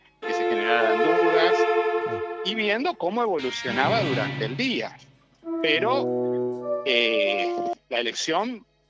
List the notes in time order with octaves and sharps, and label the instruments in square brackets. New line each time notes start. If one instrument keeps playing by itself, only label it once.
[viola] F4 A4
[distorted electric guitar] A#3
[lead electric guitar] G3
[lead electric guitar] B1 C#3 [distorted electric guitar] B4 G5
[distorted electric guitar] B3
G3
[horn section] E4
B2
D5
F4